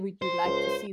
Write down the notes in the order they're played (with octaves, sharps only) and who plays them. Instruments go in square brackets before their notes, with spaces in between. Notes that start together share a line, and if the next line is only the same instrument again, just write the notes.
[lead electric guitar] C5
[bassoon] C#2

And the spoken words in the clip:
would you like to see